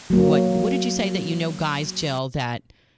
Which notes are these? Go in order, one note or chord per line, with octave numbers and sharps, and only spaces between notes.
F#3 A#3